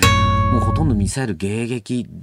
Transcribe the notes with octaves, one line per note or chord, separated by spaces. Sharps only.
G#1 F#2 A2 C#5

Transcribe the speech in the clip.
もうほとんどミサイル迎撃